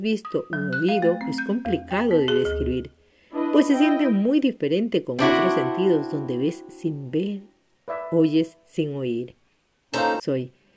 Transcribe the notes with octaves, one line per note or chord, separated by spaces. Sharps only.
D#6
F#3
F#6
F5
A3
C4
G6
E2
G5
B3
G#4
D2
D4 E4 B4 D#5
E4 D#5 G5
C4 D4 E4 F#4
B4 D5 E5
A#3 C#4 D#4 F4 A4 C5 F5 A#5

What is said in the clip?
visto u oído, es complicado de describir, pues se siente muy diferente con otros sentidos donde ves sin ver, oyes sin oír. Soy,